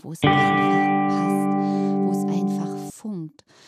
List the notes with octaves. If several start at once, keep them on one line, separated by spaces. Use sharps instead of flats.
D3 G3 G4